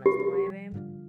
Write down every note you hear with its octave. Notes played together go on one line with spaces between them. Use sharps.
G4